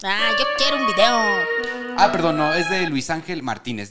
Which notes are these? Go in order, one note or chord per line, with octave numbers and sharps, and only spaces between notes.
C#5 D5
D#5 C#6
A#4 A#6
B3
E5
G#5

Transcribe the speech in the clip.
Ah, yo quiero un video. Ah, perdón, no, es de Luis Ángel Martínez.